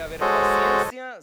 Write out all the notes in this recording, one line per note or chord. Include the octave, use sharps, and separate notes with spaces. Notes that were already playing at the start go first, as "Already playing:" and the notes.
G#3 F#4 A4 C5 C#5 D#5